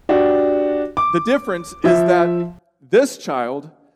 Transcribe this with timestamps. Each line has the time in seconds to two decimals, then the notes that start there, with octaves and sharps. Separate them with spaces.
0.09 D4 F#4 G4
0.97 D6
1.84 F3 E5